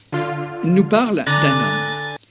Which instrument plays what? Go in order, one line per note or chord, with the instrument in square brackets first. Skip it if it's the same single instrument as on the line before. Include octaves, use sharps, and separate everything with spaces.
[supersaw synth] D3 F4
[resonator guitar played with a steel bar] D3 [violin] G#5 A6 [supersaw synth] A#5 F#6 A#6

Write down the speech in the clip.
nous parle d'un homme.